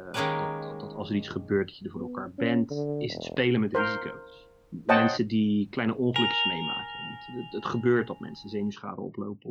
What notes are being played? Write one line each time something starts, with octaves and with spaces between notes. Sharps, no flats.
D#3 G#3 A#3 C#4 G4 B4
B3
C#4
D3
E1
A#4 C5
C5 C#5 D#5 F#5 G5 A5
A#4 G#5 F7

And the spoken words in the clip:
dat, dat, als er iets gebeurt dat je er voor elkaar bent, is het spelen met risico's. Mensen die kleine ongelukjes meemaken. Want het, het gebeurt dat mensen zenuwschade oplopen.